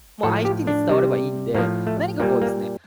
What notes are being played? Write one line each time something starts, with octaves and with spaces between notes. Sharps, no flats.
A2 F3 A4
G4
D4
C3 G3
A2 F3 A#3
A3
A#2 G3 A#3
A#3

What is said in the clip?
もう相手に伝わればいいんで、何かこうですね、